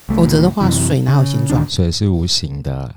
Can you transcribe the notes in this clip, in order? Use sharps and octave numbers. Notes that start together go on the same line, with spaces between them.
C2 A3
D2 A#2
F#2 C3 E3
C#3
C#2 D3 D#3 D4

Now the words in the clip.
否则的话，水哪有形状？水是无形的。